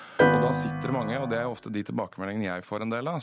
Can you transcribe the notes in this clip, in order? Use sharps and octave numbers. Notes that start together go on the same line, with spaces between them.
G#1 B3 B4 G6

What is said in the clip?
Og da sitter mange, og det er ofte de tilbakemeldingene jeg får en del av,